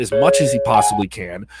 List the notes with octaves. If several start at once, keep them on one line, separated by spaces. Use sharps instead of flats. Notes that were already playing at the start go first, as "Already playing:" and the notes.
G#4 C#5
F#5 G#5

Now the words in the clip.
as much as he possibly can.